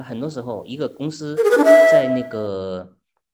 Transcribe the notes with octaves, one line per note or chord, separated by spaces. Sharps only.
A#4
G#4
B4
D4
E5